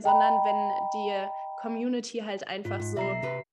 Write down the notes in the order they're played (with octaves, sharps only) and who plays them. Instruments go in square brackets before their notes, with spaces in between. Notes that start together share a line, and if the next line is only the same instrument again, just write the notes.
[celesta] D#5 G5 A#5 B5
[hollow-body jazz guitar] G#2 [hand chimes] F4
[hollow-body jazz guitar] G#2
[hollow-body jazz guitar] B1 [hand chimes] E5 A#5 C7
[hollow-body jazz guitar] C3 G4 B4